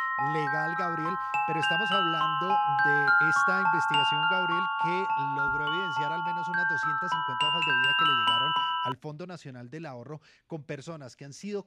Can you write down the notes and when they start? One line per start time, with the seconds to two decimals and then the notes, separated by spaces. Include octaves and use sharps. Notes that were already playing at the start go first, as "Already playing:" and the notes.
Already playing: C6 E6 A#6
0.19 G#5
0.47 G6
0.76 E6
1.05 C6
1.34 G#5 E7
1.63 G6 F7
1.92 E6 F#7
2.21 C6
2.50 G#5
2.79 G6
3.08 F6
3.36 C#6
3.65 A5
3.94 A5 F7
4.23 F6
4.52 C#6
4.81 A5
5.10 A5
5.39 F6
5.67 C#6 F#7
5.96 A5
6.25 A5
6.54 G6
6.83 E6
7.12 B5
7.40 B5 F7
7.62 E7
7.70 G6
7.84 F7
7.99 E6
8.06 F#7
8.27 B5 F#7
8.56 B5